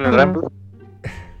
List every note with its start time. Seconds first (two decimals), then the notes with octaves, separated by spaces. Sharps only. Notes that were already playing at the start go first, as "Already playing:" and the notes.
0.05 B3
0.12 A3
0.18 F#3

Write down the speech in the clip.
en el Rumble.